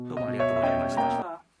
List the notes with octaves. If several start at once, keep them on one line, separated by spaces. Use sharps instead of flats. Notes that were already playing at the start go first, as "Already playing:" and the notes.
Already playing: B2
D#5
B2
C#5 E5
E5
C#4 D#5 G5
A#3 G5 A#5